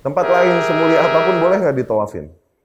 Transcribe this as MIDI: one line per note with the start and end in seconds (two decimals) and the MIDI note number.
0.21 1.65 67
0.21 1.65 68
0.21 1.65 70
0.21 1.65 76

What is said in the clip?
Tempat lain semulia apa pun boleh nggak ditawafin?